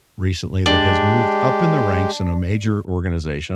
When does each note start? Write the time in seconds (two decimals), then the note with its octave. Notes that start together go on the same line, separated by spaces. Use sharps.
0.66 G#3 D4 G4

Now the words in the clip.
recently that has moved up in the ranks in a major organization,